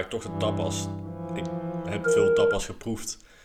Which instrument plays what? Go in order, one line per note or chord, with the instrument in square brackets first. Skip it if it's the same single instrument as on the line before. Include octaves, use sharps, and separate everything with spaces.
[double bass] G2 E3
E3 F3
[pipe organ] A#4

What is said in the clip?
ik toch de tapas. Ik heb veel tapas geproefd.